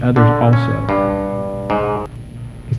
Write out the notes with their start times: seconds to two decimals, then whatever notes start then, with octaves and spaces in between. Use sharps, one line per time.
0.16 D3
0.53 C#4
0.89 G2
1.70 G#2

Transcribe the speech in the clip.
others also. He's